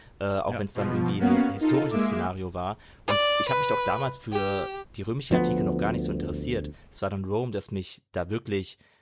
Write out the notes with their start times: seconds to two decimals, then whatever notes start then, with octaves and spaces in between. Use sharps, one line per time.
0.75 B2 F3
1.19 A#3 B3 C#4 F#4 F5
1.61 D#4 F4 A4
1.91 G#3 A#3 E5 D6
3.08 D5
3.49 B4
4.33 G4
5.31 D2 F3 B3